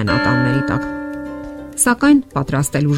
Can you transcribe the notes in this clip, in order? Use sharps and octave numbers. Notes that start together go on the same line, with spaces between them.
D4 C#5 D5 F6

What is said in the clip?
են ատամների տակ։ Սակայն պատրաստելու